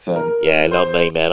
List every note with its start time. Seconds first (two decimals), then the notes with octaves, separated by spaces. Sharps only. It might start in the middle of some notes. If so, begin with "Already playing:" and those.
0.16 A#4
0.71 C5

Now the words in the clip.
So Yeah, not me, man.